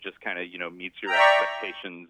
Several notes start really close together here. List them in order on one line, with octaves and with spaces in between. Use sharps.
A#5 G5 E5 D5 C#6